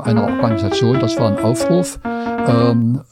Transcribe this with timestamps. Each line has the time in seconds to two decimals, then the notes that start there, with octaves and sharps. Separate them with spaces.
0.05 G#3
0.16 A#3
0.28 C4
0.39 C#4
0.50 E4
0.71 G4
0.94 E4
1.17 C#4
1.38 E4
1.60 C#4
2.05 A#3
2.26 A#3
2.38 A#3
2.49 C4
2.60 C4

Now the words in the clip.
einer Organisation, das war ein Aufruf. Ähm,